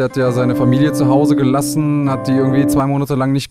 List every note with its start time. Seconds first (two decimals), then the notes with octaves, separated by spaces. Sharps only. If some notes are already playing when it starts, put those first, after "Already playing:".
0.10 C4
0.24 D2 C3 G3 D4
0.54 C4
0.84 D4
2.06 A2 G3 C4
2.37 D4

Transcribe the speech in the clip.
Er hat ja seine Familie zu Hause gelassen, hat die irgendwie zwei Monate lang nicht